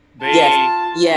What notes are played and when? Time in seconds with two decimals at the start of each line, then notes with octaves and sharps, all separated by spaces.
0.22 F4 A5